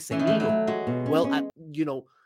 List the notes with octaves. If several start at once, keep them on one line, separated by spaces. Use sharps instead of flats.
E3 C#4
D#3
E3 A3
F#3
A3
G#3 F#4
B2
C#4
C#4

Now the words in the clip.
same ego. Well at you know